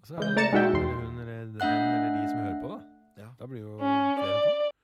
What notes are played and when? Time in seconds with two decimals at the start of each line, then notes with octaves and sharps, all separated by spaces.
0.18 E3 G#3 G6
0.36 A3 D5 A#5 A6 C#7 E7
0.53 G#3 D#4 F#4 E5 G5
0.73 E2 C6
1.60 A3 D4 E5 F#5 F#6
3.81 C#4
4.19 D5